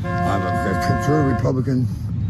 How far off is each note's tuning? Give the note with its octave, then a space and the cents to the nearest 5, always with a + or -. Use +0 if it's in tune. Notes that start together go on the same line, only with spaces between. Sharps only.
F4 +10 C#5 -40 F5 +0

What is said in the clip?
I'm a conservative Republican,